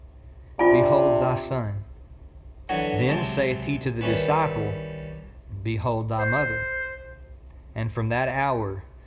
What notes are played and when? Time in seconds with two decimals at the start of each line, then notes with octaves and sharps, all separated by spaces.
0.59 C3 D4 F4 G#5
2.69 D3 E3 F#3 F#4 C#5 D#5
3.08 C3 F#3 G#3 G#4 A5
4.01 D#3 G3 C#4 E4 B4
6.19 C5